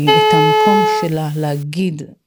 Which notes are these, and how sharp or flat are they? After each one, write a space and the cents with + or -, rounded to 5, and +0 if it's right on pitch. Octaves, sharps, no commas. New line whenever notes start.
A4 -40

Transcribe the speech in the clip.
את המקום שלה להגיד